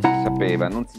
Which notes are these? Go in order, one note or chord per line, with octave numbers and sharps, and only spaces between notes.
C2 E4 F#5 A#5